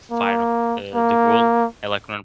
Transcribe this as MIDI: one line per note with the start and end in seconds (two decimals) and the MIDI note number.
0.12 0.77 58
0.95 1.66 58